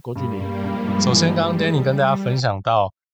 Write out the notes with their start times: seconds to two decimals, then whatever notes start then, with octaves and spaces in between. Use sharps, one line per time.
0.16 G2 G3 A#3
0.40 G2
0.63 G2 F3 G#3
0.88 G2
1.12 E3 G3
1.36 E3
1.60 G#3